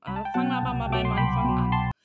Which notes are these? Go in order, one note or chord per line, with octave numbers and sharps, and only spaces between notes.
C2 B5
A5
G5
B2 F#3 F#5 A5
C2
B2 F#3 D6
C6
C2 G5 B5
B2 F#3
A5 C6